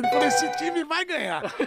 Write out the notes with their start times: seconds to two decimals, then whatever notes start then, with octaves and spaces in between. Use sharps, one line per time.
0.04 F#5
0.12 B4
0.21 G5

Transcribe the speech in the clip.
Ele falou: esse time vai ganhar.